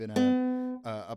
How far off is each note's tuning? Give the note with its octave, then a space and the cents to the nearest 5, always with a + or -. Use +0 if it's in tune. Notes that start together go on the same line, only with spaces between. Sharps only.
B3 +40